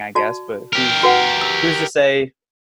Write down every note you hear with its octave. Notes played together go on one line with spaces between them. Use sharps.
F#4 D5 A5
G4 A#4
F#4 B4 F#5
E6